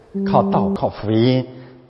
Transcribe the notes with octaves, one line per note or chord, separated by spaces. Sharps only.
G3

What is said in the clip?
靠道，靠福音，